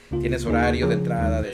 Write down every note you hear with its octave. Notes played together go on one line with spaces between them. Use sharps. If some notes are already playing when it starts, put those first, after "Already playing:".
C#2 C#3 A#3 F4
D#2 C#3 A#3 D#4 G#4
C#3 F3 C#4 G#4
D#2 D#3 G#3